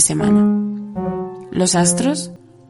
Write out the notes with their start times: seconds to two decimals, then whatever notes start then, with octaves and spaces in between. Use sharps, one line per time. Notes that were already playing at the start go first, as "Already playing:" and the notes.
0.19 G#3
0.96 F#3
1.73 F3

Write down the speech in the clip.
semana. Los astros